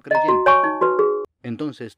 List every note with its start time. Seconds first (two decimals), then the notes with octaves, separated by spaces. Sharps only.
0.11 D#5 A#5
0.28 F#4
0.46 C#5 G#5 C#6
0.63 D#4
0.81 F#4 B4
0.99 G#4